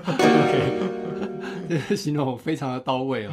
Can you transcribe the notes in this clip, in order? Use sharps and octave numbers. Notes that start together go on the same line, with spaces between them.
G3 A#3 D#4 F4 F#4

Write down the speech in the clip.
OK，这个形容非常的到位哦。